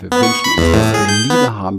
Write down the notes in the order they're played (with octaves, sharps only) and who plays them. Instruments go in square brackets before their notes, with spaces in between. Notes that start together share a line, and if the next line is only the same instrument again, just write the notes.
[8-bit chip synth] B3
C#6
B5
E2
A2
G#4
G6
B3